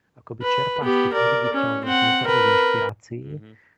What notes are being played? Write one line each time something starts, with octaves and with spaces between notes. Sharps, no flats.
B4
B3 G4
A#4 D5
C#4
C4 F#5
A#4 B4